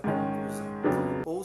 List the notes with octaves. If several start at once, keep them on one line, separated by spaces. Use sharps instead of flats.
G#2 D#3 G#3 C#4
F2 C#3 F#3 B3 D4